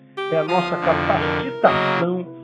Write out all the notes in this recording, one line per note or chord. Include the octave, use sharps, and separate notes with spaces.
G4
F3 F5 D#6
F2 D3
A#4
C#3 F#3 A#3 D#5